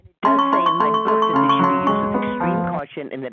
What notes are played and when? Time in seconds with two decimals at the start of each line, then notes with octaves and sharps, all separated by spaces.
0.25 C#4 C6
0.39 C#6
0.52 E4 C6
0.66 C#6
0.80 A3 C6
0.94 C#6
1.06 A3 C6
1.22 C#6
1.33 C#3 C6
1.49 C#6
1.59 F#3 C6
1.87 G#3 C#6
2.14 B3
2.40 F3